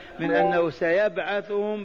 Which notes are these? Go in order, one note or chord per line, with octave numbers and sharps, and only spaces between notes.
D4
B4
D5
G5
F#4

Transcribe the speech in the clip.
من أنه سيبعثهم